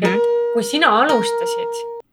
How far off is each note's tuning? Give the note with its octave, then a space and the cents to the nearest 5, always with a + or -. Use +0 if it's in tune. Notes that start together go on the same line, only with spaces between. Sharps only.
A#4 +30
A#4 +5